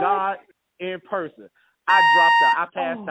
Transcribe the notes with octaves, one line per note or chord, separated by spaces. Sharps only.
A#5